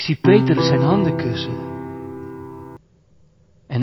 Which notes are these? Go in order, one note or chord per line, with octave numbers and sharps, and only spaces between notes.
C3
E3
E3